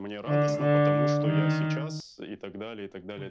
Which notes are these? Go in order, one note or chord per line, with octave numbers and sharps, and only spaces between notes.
D3
D3
D#3